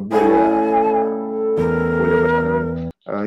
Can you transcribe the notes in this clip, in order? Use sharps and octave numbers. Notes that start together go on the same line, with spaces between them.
A2 C#3 G3 A4 G#5
E2 A#4